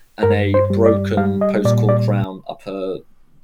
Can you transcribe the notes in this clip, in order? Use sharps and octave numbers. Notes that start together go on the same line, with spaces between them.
G2 A#4
C5
G3
D5
G3 F5
D#5
A#2 D5
D5